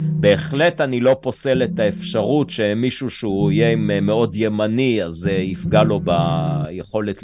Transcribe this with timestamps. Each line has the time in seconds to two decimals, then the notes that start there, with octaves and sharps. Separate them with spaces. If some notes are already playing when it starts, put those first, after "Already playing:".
Already playing: D#3 F#3
1.55 F3 G#3
3.29 G#3
3.40 D#3 F#3
5.25 F3 G#3
5.65 F3
5.72 D#3 F#3
6.10 F#3
6.18 D3 F3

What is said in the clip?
בהחלט אני לא פוסל את האפשרות שמישהו שהוא יהיה מאוד ימני, אז זה יפגע לו ביכולת